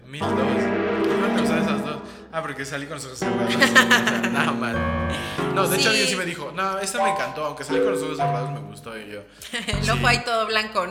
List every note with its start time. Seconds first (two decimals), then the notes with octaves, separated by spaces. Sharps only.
0.20 G2 G3 G#3 A#3 E4
3.22 A#2 F#3 G3 B3
4.74 G1 E2 C#5 G6
5.38 E2 C#3 F#3 G#4
6.98 D5 G5 B5 C6
7.69 C#4 G4 A#4 B4
8.19 D3 F5
9.73 F#1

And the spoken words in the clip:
Mil dos. ¿Y por qué no te usan esas dos? Ah, porque salí con los ojos cerrados. O sea, nada más. No, de hecho Sí. alguien sí me dijo, no, esta me encantó, aunque salí con los ojos cerrados me gustó y yo. El "Sí, ojo ahí todo blanco, ¿no?